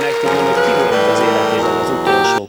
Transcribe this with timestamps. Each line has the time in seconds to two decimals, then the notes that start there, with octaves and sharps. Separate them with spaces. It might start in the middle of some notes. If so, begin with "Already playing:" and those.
Already playing: A#4
0.23 F#2 C#3 F3
0.56 B4
0.90 A2 E3 G3
1.14 B4
1.23 A#4
1.56 E2 B2 F#3
2.06 G4
2.23 A#2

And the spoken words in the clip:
megtudnom, hogy ki volt az életében az utolsó